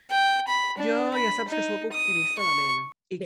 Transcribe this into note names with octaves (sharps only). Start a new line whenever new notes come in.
G5
B5
D4
B5
D#4
D#6
C#6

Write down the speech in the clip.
Jo ja saps que sóc optimista de mena i sí.